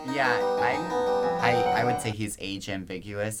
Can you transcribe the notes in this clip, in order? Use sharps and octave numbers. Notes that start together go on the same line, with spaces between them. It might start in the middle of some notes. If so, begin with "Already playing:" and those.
Already playing: D#3
D#4
B3
G3
D#3 G#5
A5
D#4 G#5
B3 G#5
G3
F2 G#5
B3
G5
F#3
F#5
D3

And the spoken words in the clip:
Yeah, I'm. I, I would say he's age ambiguous.